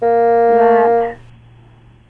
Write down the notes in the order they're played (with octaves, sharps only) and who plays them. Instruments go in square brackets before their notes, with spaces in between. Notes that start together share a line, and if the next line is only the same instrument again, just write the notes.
[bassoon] A#3